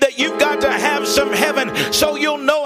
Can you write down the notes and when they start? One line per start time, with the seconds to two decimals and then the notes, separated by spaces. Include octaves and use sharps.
0.19 G#3 A3 C4 E4 G4 G#4